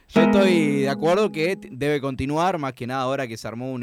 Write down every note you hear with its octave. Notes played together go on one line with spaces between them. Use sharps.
G#3 B3 A#4 E5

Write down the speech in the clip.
Yo estoy de acuerdo que debe continuar, más que nada ahora que se armó un